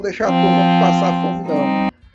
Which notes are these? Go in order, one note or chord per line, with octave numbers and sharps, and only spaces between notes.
F3 C4 F4
G3 C4 D#4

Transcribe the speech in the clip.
deixar a turma passar fome, não, mano.